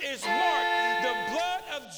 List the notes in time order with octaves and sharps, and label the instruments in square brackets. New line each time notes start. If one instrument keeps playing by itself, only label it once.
[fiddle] F4 A4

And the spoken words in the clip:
is marked, the blood of